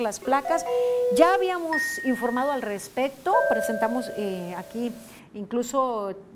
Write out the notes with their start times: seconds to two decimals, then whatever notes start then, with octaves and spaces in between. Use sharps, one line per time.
0.22 G4 C5
0.45 C5 F5 F#5
0.66 B4 F#5 B5 C6
1.73 A#6
3.33 C#5 D5 E5 G6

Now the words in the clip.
las placas. Ya habíamos informado al respecto, presentamos eh, aquí incluso